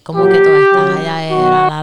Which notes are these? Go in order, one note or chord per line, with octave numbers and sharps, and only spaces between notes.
A#2 F#3 G4
C#3 F#3
B2 F#3 F#4